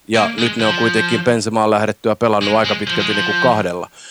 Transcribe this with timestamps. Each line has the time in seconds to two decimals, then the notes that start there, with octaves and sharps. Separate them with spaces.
0.15 A#3
0.38 G#3
0.60 F3
2.41 G#3
2.65 G#3
2.87 F3
3.00 G#3
3.09 F3